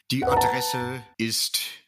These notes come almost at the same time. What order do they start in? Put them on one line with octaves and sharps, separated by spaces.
F#5 B4 A#5 A5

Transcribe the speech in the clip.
Die Adresse ist